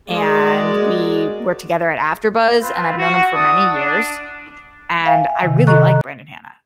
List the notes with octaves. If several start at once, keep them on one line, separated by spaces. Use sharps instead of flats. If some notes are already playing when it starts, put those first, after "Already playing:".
G#3 F#4 A#4 D5
C4 F4 B4
F#4
E4 D5 F#5 A5 D#6
D4
E5 F5 G5 G#5
C3 D#3
A4 D#5 A#5 C#6 F#6